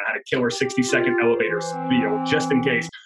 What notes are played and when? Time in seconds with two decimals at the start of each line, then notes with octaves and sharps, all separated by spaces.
0.52 G4
0.88 F4
1.26 C5
1.46 E3
1.73 C4